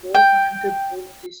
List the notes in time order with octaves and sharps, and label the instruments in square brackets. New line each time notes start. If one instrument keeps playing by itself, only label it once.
[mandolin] G5